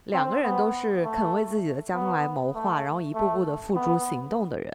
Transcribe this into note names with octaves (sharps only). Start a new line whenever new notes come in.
C4
B3
A3
B3
A3
A3
B3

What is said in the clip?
两个人都是肯为自己的将来谋划，然后一步步的付诸行动的人。